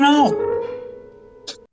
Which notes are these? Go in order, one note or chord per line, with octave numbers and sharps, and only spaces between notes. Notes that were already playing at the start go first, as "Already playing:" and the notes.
Already playing: C#5
A4
G#4
A#4
B4